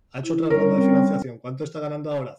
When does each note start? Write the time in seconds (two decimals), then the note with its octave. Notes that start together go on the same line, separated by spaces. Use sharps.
0.23 E4
0.50 G3 C#4 A#4 C#5
0.75 C4